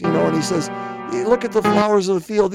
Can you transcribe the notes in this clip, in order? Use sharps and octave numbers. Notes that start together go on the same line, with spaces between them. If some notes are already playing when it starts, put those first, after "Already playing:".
B2 F#3 G3 A#3 G4
A2 F3 G#3 G#4